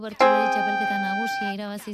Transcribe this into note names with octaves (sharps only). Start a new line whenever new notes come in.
C4 G#4 G5